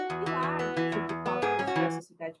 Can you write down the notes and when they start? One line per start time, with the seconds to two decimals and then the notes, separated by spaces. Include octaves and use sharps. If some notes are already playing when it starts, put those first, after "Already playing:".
Already playing: F#4
0.10 E2
0.26 E3
0.43 E2
0.59 B3
0.77 E3
0.92 E2
1.09 E2
1.26 B3
1.42 G#2 G#4
1.59 C#4
1.67 F#4
1.76 E3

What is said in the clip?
um pilar sobre o qual se constrói a sociedade